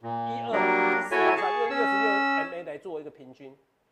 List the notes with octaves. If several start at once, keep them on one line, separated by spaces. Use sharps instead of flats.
A#2
F#3 G3 A#3 D4 A#4
E4 F#4 A4 C#5 E5 G#5
G#4 A5 C#6
C#4 E6